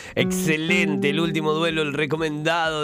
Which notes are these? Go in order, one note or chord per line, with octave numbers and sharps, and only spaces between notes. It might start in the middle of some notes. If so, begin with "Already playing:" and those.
F#3
G3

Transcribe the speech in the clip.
Excelente, el último duelo, el recomendado